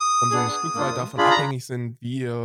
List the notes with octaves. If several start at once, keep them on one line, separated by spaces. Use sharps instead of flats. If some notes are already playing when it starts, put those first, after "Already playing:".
Already playing: D#6
B3 D4 G#4
A#3 D4 F4
D4 F4 G#4 B5
A#5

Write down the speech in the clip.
und so ein Stück weit Mhm. davon abhängig sind, wie,